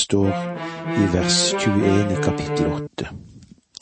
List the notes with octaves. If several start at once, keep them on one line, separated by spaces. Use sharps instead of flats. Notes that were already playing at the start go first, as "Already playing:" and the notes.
F3
E3
E3
F3
G3
F3
D3
D3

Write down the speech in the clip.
står i vers 21 i kapittel 8.